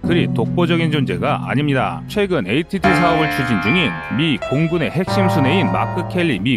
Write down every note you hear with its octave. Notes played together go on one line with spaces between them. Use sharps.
C3 F3 F#3 B3
D2 F5
D7
E5
A2 G3 F4 A#5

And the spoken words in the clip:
그리 독보적인 존재가 아닙니다. 최근 ATT 사업을 추진 중인 미 공군의 핵심 수뇌인 마크 켈리 미